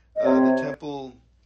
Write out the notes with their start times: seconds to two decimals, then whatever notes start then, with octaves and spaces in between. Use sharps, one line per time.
0.16 D#5
0.25 C3 C#5